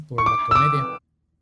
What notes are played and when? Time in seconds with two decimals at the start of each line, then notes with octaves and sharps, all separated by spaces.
0.18 C#6
0.26 D6
0.51 E6
0.55 D6